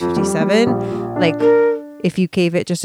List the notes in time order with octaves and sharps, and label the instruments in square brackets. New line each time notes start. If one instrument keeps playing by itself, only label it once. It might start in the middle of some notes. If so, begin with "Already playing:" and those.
Already playing: [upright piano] F2
G3
G3
A#1
A#2
D4
[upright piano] D4 [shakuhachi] A#4